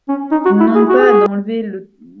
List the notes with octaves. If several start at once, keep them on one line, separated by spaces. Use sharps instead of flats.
C#4
D#4
F#4
E4
G#4
F#4
G#4